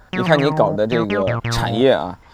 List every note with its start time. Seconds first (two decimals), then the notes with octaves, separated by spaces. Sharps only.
0.13 F#3
0.26 E3
0.39 D#3
0.92 E3
1.10 G#3
1.27 A#2
1.44 A#2